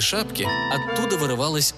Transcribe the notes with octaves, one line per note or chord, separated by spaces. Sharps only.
C3 A3 B3
E3 A#5 B5 A6
A#3 F5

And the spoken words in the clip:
шапки, оттуда вырывалось